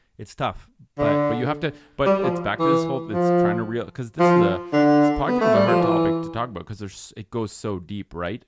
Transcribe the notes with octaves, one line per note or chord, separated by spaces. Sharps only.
D3
G3
F3
E3
F3
F3
D3
B3
A3
G3
F3
E3